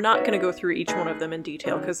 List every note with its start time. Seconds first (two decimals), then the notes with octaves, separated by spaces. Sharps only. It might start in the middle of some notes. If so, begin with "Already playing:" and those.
0.12 B3 D#4 F#4 C#5 E5
0.87 A3 D#4 G#4 B4 D#5
1.64 D#3 F#3 C#4